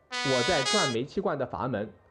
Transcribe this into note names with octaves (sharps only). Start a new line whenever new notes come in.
B3
G#4